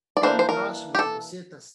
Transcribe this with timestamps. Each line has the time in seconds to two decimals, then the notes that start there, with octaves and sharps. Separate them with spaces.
0.17 D5
0.23 E3 A#3 D4 C5
0.39 C5
0.49 A#4
0.95 G4
0.99 A4